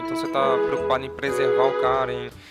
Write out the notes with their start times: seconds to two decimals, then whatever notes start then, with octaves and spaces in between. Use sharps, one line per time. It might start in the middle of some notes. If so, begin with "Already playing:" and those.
Already playing: E4
0.36 E3 G#3 B3 G#4 B4
1.25 F#3 C#4 G#4 B4